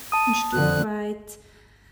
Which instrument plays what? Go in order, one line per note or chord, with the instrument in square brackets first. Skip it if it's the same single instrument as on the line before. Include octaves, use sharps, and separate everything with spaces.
[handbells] A5 D#6 [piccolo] D#7
[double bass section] F2 D3 [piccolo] F#6